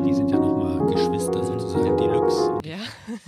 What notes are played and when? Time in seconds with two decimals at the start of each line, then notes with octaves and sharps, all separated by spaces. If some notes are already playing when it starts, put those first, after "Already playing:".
Already playing: G#1 F#2 F3 C#4 F4
0.33 D#4 F#4
0.80 F2 G#4
0.83 F3 A#4
0.95 F4 G#4
1.19 B4
1.27 F#4 A#4
1.74 F1 F2 D#3 F#4 A#4
1.86 G#4 B4
1.97 F4 G#4
2.10 F4 G#4
2.22 F#4 A#4
2.38 F4 G#4